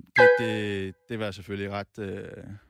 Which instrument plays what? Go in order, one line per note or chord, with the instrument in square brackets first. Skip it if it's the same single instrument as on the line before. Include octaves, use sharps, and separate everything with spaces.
[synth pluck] B4 G#5 G6 B6